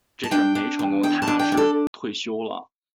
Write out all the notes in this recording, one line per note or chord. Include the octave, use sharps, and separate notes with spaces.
A5
D4 G5
D4
E2
E2 G5
A5
D4
G5
D4
A4